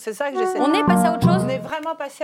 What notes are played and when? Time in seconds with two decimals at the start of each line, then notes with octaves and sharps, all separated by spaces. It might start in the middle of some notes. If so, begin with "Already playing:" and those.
0.34 F#4
0.56 D4
0.88 F#3 A#3
1.22 C3 F3 F#3 G#3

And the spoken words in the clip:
C'est ça que j'essaie de On est passé à autre chose On est vraiment passé